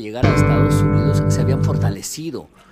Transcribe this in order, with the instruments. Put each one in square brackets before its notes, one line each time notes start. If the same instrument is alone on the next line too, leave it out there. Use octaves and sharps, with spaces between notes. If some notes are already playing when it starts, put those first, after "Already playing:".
[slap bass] G#1 G2 D3